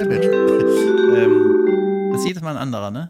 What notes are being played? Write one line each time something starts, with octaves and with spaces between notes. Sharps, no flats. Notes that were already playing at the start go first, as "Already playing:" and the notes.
Already playing: G3 G4
B4
A4
C4 E4 G4
A3 G4
F#4
G4
D#4 F#4
G3
C4